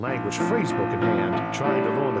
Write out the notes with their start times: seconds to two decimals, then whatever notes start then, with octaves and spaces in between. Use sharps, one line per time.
0.07 A#1
0.38 A2 F3
0.70 A#1
1.01 A2 F3
1.33 A1
1.64 A2 G3 D4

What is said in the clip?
language phrasebook in hand, trying to learn the